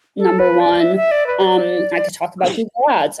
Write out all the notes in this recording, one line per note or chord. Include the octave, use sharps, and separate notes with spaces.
A4
B4
D5
E5
E5
D5
B4
D5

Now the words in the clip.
number one. Um, I could talk about Google Ads.